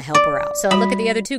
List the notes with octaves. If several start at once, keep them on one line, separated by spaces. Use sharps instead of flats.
D5
G3 F#4 B5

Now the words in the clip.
to help her out. So I look at the other two